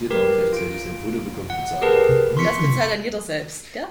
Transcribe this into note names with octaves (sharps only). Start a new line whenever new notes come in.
G4 A#4 B4
F4 D7
F#5
G4 G#4 A#4 B4 A5
C6 C#6 B6 C#7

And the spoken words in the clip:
jeder auch mhm. rechtzeitig sein Foto bekommt und bezahlen darf. Das bezahlt dann jeder selbst, gell?